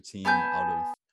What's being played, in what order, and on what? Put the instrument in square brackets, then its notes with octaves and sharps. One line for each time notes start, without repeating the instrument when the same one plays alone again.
[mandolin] B3 G#5 A5 G6